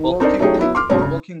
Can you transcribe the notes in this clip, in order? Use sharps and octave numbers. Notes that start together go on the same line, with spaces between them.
C4 D4 D#4 A#4 C5 D5
F#3 A3 C#4 D#4 G4 G#4
F#3 B3 E4
C6 D6 F6
G2 B2 F#3 G#3 C4 C#4
C#3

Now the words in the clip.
working with I'm working